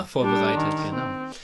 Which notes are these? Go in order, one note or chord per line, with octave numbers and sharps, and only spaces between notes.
G3 D4
D#3
C4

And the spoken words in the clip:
auch vorbereitet. Genau.